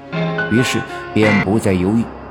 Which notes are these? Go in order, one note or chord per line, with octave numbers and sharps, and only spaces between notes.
E3 G#3 C4
F#6
A3 C4
F4
G1 A4 A#4 B6 C7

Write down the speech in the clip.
于是便不再犹豫，